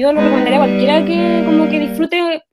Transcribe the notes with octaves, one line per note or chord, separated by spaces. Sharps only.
G#3 B3 D#4
G3 B3
G3 A#3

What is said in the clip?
yo lo recomendaría a cualquiera que como que disfrute